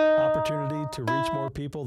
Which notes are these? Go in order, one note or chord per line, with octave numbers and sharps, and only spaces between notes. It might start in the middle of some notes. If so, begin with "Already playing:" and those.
Already playing: D#4
E4